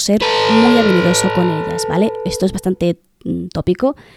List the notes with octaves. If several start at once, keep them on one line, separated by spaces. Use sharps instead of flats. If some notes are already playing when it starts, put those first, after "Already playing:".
A4 B4